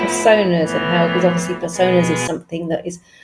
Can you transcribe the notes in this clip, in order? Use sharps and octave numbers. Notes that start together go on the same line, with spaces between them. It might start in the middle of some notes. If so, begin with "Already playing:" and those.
Already playing: A2 F3 B3 E4
A2 E3 B3
B2 G#3 B3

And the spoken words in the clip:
personas and how, because obviously personas is something that is